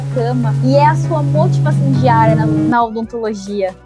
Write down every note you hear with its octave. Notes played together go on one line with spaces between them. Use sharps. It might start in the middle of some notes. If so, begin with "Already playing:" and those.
Already playing: C#3
A#3
C#3
E4
C#3
F#3
G#3
G#2
D#3
G#3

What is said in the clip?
cama e é a sua motivação diária na, na odontologia.